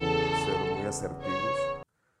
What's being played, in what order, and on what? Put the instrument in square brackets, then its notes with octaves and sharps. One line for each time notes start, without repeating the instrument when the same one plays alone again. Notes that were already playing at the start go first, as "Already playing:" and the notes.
Already playing: [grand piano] E2 C#3 E3 [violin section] A4
[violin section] C#5